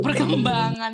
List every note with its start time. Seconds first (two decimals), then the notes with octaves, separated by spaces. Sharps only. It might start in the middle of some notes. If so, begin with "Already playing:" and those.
Already playing: C3 G3
0.16 C5
0.32 G#4
0.49 C#3 F3 A#4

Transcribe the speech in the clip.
perkembangan